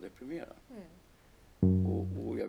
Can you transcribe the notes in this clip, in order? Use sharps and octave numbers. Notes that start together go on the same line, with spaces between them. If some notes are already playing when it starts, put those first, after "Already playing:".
F#2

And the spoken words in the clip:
deprimerad. Mm. Och, och jag